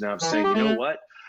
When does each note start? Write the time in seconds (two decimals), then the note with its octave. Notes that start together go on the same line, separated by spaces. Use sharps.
0.21 E3
0.32 D#4
0.43 G4
0.54 A3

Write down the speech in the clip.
now of saying, you know what?